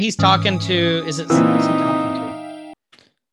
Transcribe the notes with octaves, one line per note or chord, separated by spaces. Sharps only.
G#2 E3 C#4 D#6
A#2 E3 C4 D#4 E5 F5 G5 E6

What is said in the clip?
He's talking to. Is it who's he talking to?